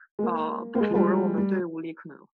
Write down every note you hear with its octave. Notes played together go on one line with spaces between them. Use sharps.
G#3
A#3
A#3
G#3
F3
G3
G3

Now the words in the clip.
呃，不否认我们队伍里可能